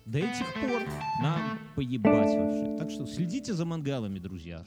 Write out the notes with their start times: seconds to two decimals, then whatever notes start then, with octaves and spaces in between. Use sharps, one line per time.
0.22 B3
0.41 C5
0.56 A3
0.68 G4
0.87 D2
1.01 A5
1.21 D#3
1.36 A3
2.05 A3 D4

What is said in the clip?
До этих пор нам поебать вообще. Так что следите за мангалами, друзья.